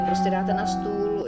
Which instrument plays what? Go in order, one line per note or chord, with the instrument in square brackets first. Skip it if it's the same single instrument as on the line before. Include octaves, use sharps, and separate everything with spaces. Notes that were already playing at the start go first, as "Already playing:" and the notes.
Already playing: [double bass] F#3 [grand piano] G5
[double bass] E3 [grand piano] F#5